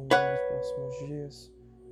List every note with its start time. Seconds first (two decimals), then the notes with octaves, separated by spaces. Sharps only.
0.11 B4 C#5 F#5